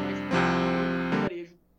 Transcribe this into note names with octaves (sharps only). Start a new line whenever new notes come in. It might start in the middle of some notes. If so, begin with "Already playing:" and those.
Already playing: F2 C3 G3 D4
C2 C3 F3 C4
D3 G3 A#3